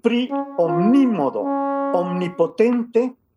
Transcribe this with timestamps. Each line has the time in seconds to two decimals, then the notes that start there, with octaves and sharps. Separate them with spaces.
0.30 C#4
0.67 F4
1.40 C#4